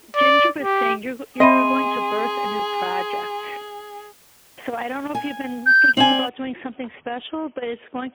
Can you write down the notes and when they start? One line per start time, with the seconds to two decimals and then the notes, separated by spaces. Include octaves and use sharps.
0.16 D5
0.62 G4
1.40 C4 G#4 D#5 E5 B5 C6 D#7
5.15 G#5
5.66 G6
5.97 C4 D5 G#5 F#7